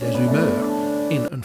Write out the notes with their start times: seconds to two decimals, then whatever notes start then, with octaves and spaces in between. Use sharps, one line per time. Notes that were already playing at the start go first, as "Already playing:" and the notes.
Already playing: A3 B3 C#4 D4
0.15 B3
0.28 A3
0.38 B3
0.61 D4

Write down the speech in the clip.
des humeurs in een